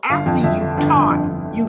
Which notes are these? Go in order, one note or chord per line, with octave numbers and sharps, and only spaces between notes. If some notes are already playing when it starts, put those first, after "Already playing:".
G1 F5
F2
F2 E5
D3
G1
G1
F2
G1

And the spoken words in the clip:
after you taught, you